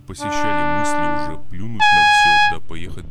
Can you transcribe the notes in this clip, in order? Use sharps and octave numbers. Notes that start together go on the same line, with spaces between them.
D4
G#5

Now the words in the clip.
посещали мысли уже плюнуть на все да поехать